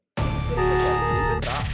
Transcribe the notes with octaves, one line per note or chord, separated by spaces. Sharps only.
D6
F#4 G#4 A5 A#5
A#4